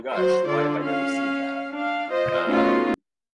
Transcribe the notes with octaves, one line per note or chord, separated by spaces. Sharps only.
F#3 F#4 C5
D3 D4 F4 D5
C#4 F5
D4 F5
F4 C5 D#5
A3 B3 C#4 D#4 F4 F#4